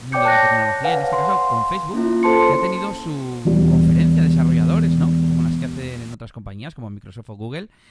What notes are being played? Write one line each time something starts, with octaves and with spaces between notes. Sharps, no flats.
C#5 D5 G5 D6 G6 C#7
A5 F#6 A#6
B4 C#5 F5 F#5 G#5
C6
A#3 C#4 E4 F4
A4 C5 A5 C6 C#7
E1 G3